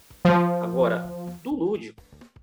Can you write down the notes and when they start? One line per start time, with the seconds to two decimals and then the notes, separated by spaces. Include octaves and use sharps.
0.25 F3